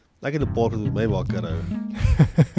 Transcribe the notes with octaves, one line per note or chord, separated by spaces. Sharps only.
E1 E2 G2 C3
D1 B2 D#3 C#4
D1 G1 C3
A#2 G#3 A3
G1 F#2 E3
G#3 A#3